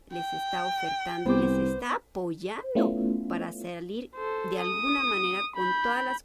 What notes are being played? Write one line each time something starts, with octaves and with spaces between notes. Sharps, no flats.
G5
C2 B3 C5 D6
A3 B3 C#4 E4 F4
A4 C5
D#6
B5 G6